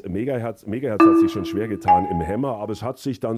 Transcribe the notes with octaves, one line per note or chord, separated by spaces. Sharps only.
E4
G#5